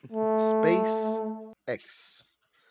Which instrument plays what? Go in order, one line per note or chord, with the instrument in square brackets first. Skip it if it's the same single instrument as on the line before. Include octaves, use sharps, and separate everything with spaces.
[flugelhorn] A3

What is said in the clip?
SpaceX.